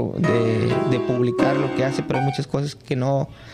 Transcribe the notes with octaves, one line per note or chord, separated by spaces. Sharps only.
G2 E4 F#4 D#5
G#3 E4 G4
C#2 C#4 D#4 E4 C5
F#5 G5